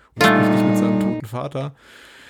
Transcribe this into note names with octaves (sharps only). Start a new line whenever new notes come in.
A#2 G3 A3 D4 D#4 F4 A4